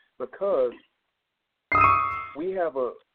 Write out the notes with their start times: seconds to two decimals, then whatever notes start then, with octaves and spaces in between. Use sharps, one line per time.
1.72 C7
1.75 D#6
1.78 E6
1.81 D#7
1.84 C#6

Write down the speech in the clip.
because we have a